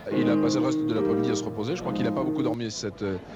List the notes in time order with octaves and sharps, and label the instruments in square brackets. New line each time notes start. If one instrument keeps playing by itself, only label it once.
[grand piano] D#3 G#3 C4
D#3
G3 A#3 D#4
A#2
F3 G#3 D#4
D#3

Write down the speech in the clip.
Il a passé le reste de l'après-midi à se reposer. Je crois qu'il n'a pas beaucoup dormi cette, euh,